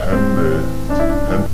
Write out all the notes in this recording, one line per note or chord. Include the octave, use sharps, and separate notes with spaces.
A2 C4
E3
F#2 D4
E4
D4
E3